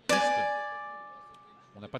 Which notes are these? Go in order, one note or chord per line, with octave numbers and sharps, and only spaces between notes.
D5 G#5